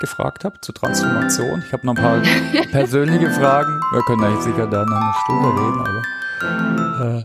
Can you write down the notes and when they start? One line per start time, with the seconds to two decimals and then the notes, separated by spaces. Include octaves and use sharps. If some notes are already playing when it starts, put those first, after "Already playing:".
Already playing: F6
0.85 G2 E3 G3 C4 G4 G6
1.03 F6
1.22 A6
1.41 A6
1.96 F2 E3 A3 C4 G6
3.08 A2 F3 B3 D4 A6
3.26 G6
3.44 E6
3.63 E6
3.82 C6
4.00 B5
4.18 E2 B2 B3 E4 D6
4.74 E6
4.88 D6
4.96 G5
5.01 A5
5.16 B5
5.30 C3 G3 B3 B5
5.44 C6
5.57 D6
5.86 G6
6.04 A6
6.22 G6
6.41 F2 C3 E3 A3 F6
6.59 F6
6.78 E6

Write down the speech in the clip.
gefragt habe zur Transformation? Ich habe noch ein paar persönliche Fragen. Wir können eigentlich sicher da noch eine Stunde reden, aber äh.